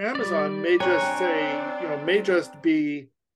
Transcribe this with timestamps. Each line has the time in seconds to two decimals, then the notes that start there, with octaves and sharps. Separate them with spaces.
0.15 G3 D5
0.80 C4 D4 C#5 G5 G#5 A#5 C#6 F#6